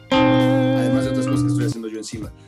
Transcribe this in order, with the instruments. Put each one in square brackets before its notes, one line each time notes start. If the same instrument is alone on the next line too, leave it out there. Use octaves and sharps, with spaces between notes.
[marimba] B2 D#4 A5 [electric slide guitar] C4
[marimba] B2 D4